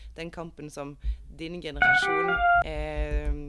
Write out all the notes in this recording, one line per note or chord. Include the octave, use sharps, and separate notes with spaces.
F#5
G4
F5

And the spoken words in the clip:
den kampen som din generasjon eh,